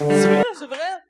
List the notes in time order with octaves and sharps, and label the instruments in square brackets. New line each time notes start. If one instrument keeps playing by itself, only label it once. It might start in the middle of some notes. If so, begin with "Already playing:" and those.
Already playing: [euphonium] D3
[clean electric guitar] G3